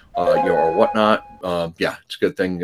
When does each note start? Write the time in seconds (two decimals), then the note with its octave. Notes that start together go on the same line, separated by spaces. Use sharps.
0.15 F5
0.25 C5
0.35 G#5
0.45 B4
0.55 G#5